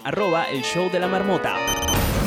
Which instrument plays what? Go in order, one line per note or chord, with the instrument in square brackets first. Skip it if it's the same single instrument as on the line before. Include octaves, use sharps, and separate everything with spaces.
[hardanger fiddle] C5
A4 D#5
[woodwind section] C#2 B3 [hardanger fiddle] F#4
[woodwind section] A#2 C#4 A#5 [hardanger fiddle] D5 D#6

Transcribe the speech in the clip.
arroba el show de la marmota.